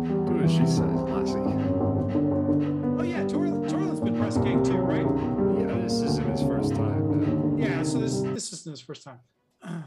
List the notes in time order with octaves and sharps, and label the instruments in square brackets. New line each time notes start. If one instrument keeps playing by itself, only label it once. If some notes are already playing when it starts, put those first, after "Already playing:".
Already playing: [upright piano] E2
G3
E2
E3
C3
C2
C4
G3
C4
G#1
F#2
G#1
G1
D3
G1
D3
B3
B3
B3
G3
D3
A#3
D#3
D#3
A#2
A#2
C2
C3
F#3
D#3
C#2
B2
G3
A#3
A#2
A#3
D2
E1
C#3
G#2
G#2
D#3
D3
D#2
D3
C3
D#3
C3
G3